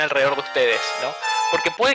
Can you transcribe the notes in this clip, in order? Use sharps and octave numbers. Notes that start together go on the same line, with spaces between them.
C4 F4 D5 F5 G5 A#5
A4 A#4 C#5 D#5 F5 G#5
A4 B4 G#5 A5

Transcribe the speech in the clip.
alrededor de ustedes, ¿no? Porque puede